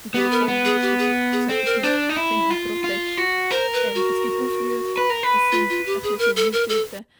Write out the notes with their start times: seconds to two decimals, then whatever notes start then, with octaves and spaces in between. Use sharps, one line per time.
0.14 B3 G4
0.31 A#4
0.48 B3
0.65 G#4
0.82 G4
0.99 G#4
1.32 G#4
1.49 C4 A4
1.65 A#4
1.83 D4 C5
2.09 D#4
2.17 E4
2.50 F4
2.84 F4
3.17 F#4
3.51 A#4 C5
3.73 B4
3.95 F#4
4.97 B4
5.10 A#4
5.23 B4
5.52 F4
5.69 F4
5.86 G4
6.03 G#4
6.19 A#4
6.36 A4
6.53 A#4
6.69 A4